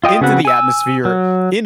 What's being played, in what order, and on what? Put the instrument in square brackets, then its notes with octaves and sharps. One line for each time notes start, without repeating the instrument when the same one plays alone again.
[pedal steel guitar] F4 D#5 G5 D#6
C#3 B3 C4 F#4 F#5
G#5 E6
F#3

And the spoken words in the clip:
into the atmosphere in